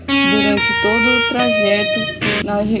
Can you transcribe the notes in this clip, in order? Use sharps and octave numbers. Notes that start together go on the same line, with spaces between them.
C#4
A#4
D#5
D#2 G#3